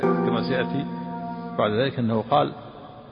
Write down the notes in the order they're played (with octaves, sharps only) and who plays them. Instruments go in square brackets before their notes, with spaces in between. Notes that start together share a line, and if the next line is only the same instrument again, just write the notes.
[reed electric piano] F3 F#3 B3 [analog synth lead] A#3 [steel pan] G4